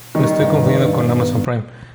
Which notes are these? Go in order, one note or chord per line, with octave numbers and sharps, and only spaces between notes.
D#3 G3
G2
G2
G2
B3